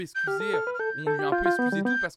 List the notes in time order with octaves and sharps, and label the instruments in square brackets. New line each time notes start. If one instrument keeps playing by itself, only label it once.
[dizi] G6
[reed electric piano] G4 [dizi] F6
[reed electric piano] A4
A4
B4
[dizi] F6
[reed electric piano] A4 [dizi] G6
[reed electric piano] A4 [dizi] G6
[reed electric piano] G4
[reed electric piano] F4 [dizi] G6
[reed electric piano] F4
B3
G3
[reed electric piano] B3 [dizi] G6